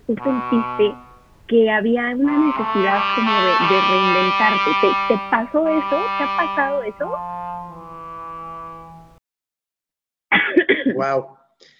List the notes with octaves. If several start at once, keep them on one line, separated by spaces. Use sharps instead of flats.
B2
C3
A3
G3
A3
G3
G3
F3
E3